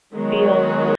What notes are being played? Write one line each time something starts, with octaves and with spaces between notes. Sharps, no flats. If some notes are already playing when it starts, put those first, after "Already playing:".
D#3 F#3 G#3 B3 F#4 C#5